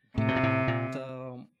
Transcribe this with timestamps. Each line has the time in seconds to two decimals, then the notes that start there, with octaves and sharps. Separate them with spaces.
0.18 A2 C3
0.28 B2
0.36 A#2
0.43 A2
0.68 A#2